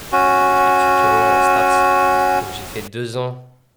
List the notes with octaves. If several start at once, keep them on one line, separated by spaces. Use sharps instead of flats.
C#4 F#4